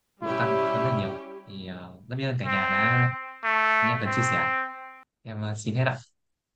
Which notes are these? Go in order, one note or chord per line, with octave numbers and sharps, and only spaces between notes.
G3 C#4 E4 G4
C4
A3
C4